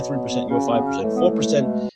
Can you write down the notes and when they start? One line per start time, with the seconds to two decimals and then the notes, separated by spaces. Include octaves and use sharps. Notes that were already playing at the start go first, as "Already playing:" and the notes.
Already playing: B2 F#3
0.11 B3
0.30 B3
0.48 C#3 F#3 C#4
0.66 B3
0.84 C#4
1.02 A2 E3 G#3 A3
1.15 B3
1.28 A3
1.59 B2 G#3